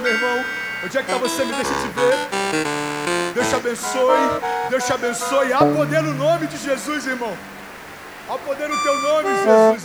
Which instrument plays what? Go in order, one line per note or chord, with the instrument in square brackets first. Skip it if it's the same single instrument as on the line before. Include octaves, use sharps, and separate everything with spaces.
[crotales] F6 G6 B6 C#7 F7
[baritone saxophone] F#3
E4
C#4
C#2
C#3
D4
G3
D#3
D3
F3
A2
[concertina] G#3 F#5 B5 C6 F6
D#4 A#4 D5 E5
A#4 F#5 G#5
B4 F#5
F5
B4 F5 D#6
[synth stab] D3
[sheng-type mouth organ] D6
G4
A3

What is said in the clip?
meu irmão. Onde é que está você? Me deixa te ver. Deus te abençoe. Deus te abençoe. Há poder no nome de Jesus, irmão. Há poder no teu nome, Jesus.